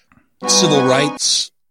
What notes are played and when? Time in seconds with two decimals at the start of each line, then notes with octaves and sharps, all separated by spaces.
0.43 G3 B3 D#4 F4 F#4 G#5
0.74 C4 D4 B4 C#6